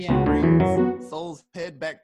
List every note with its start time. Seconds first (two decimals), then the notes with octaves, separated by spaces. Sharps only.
0.09 C#2 C#3 B3 F#4
0.26 D2 D3
0.43 E2 E3 F#3
0.60 F#2 F#3
0.77 B3 F#4